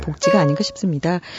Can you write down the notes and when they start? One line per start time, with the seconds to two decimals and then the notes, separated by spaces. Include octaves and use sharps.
0.23 C#5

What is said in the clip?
복지가 아닌가 싶습니다.